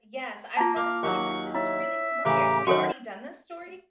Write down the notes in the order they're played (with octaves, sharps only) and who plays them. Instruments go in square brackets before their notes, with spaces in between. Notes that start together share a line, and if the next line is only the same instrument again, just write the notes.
[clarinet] A#3 [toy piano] F4 A5 [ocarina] A#5
[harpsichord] A#3 [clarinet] F5 [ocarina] D6
[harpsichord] D#2 D#3 F#3 [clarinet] C#6
[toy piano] E4 [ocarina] C#5 [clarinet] E5
[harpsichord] A2 C#3 E3 [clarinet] G4 [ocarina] A#5
[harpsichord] F#2 D#3 [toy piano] F#4 A4 C#5 [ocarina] F#5 [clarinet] C#6